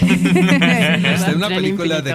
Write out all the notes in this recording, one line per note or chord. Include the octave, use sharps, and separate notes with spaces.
F3 F#3 C4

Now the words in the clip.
Está una película de.